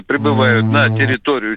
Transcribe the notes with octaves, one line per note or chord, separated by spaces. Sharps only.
A2